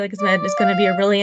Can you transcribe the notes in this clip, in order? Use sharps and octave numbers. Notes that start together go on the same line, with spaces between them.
D5
F5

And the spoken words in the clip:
Like Med is going to be a really